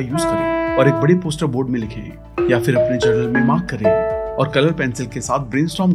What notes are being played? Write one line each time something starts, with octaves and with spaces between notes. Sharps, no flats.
E4
F4
D#5
A4
A#3
A4 E5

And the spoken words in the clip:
यूज़ करें और एक बड़े पोस्टर बोर्ड में लिखें या फिर अपने जर्नल में मार्क करें और कलर पेंसिल के साथ ब्रेन